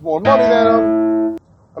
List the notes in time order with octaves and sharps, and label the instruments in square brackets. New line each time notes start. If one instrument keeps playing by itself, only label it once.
[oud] A2 D#4 E4